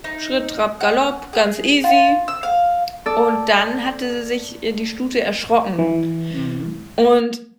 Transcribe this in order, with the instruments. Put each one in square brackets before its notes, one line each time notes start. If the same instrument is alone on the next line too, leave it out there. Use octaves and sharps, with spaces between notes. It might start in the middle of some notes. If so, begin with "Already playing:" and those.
[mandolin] D#4
F#5
G#4
F4
E6
F5
[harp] A4 D5
[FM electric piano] E3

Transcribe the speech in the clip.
Schritt, Trab, Galopp, ganz easy. Und dann hatte sich die Stute erschrocken Mhm. und